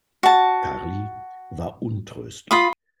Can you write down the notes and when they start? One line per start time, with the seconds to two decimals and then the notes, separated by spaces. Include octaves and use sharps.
0.23 F#4 A5
2.51 F4 B5 D#6